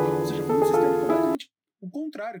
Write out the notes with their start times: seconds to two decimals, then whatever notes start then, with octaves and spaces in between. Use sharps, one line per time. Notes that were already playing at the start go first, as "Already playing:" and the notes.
Already playing: E2 D3 F3 G#4 B4
0.49 A4
0.62 G#4
0.73 F4 A4
1.09 E4 G#4